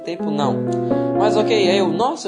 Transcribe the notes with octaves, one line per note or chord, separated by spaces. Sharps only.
G#3
B2
F4
C#4
F4
F4
G#3